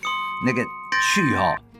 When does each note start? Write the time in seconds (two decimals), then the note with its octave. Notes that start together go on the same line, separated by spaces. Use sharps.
0.03 C6 D#6 C#7
0.92 C6 G6 A6 A#6 D7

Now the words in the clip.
那个去哈，